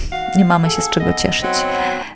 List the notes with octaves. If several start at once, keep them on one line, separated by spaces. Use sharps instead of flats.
F#4 F5
G#4 A4
B3 D#5
F#3 B3 C4